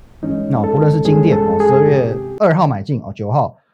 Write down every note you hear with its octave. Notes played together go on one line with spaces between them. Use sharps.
G2 E3 G#3 C#4 D#4
A4
G2 E3 G#3 C#4 G#4
A4
G#4
C3 G4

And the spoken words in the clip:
那不论是金店哦，十二月二号买进哦，九号